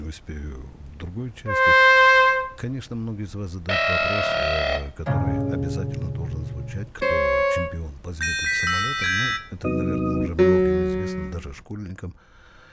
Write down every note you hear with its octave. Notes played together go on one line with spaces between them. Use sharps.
C5
D#5 E5
G2 A#2 C#3 G#3
C5 C#5
G6 A#6 D#7
G6 B6
E6 G6
G6 G#6 D7
C3 F#3 B3 D#4 D#6
F#3